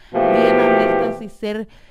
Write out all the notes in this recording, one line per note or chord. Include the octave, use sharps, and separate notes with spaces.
B2 E3 F3 A3 A#3 G4